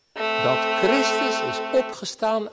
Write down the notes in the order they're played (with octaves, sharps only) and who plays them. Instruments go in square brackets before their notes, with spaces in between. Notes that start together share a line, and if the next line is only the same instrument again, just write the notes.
[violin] A3 C4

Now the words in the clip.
Dat Christus is opgestaan